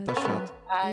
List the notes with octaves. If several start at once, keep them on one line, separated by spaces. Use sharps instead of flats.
B3
C#4
B3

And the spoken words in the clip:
tá Exato. chato. Ah,